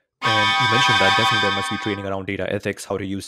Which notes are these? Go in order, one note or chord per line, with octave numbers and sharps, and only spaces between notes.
G5 B5 C#6 D#6 G6 A6